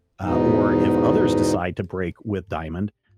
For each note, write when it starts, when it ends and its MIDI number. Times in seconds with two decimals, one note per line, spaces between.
0.24 1.54 40
0.24 1.54 44
0.24 1.54 47
0.24 1.54 63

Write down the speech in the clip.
uh, or if others decide to break with Diamond,